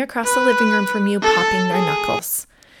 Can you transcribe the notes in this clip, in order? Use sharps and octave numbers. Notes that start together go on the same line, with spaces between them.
B4
A4
G#4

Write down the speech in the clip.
across the living room from you, popping their knuckles,